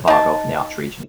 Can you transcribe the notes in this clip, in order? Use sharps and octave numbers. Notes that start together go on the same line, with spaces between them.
D#4 A5